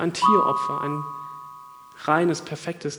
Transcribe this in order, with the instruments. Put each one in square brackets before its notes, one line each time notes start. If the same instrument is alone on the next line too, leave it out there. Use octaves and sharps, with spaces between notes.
[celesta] B5 C#6 D#6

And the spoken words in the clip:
ein Tier opfer, ein reines, perfektes